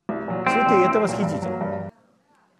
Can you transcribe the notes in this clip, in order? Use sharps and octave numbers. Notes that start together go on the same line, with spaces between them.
C2
A#2 F#3
C2 C4
A#2 F#3
C2
A#2 F#3
G2
F#3 A#3
G2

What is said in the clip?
Святые, это восхитительно.